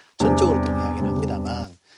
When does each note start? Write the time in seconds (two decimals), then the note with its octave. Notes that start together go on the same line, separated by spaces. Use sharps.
0.20 E2 C3 G3 D4
0.99 E2 C3 G3 D4